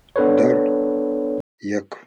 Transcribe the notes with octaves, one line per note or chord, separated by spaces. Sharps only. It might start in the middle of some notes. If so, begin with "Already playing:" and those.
B3 D4 A4 B4 C#5